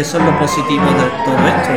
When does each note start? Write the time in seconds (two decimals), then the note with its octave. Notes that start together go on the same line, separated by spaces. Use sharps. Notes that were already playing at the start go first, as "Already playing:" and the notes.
0.19 F#2 D3 F3 B5
0.34 B5
0.49 C6
0.64 C6
0.78 F#2 D3 F3 C#6
0.99 C#6
1.18 A#5
1.37 F#2 D3 F3 G#5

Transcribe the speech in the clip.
eso es lo positivo de todo esto,